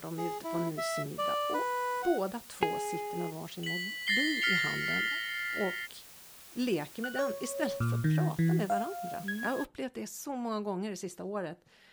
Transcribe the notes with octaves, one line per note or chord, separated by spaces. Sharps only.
G#4
E4
E5
D5
B4
F#5
G#4
B6 F#7
A6 A#6 C7 G7
F6 B6 C#7 F7 G7
F#6
C#5
A#2
D#3
E3
F5
G#6